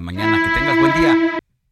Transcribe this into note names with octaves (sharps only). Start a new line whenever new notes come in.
E4